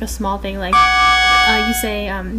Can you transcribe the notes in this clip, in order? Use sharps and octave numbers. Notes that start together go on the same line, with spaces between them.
F#5 D6 G#6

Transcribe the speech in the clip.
a small thing like uh, you say um